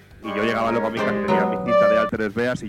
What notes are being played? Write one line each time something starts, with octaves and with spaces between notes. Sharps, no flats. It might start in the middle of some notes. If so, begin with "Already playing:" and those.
G3 G#3 C#6
G#3 C#4 A#4
G#3 G4 C5 D5
F#3 B3
D5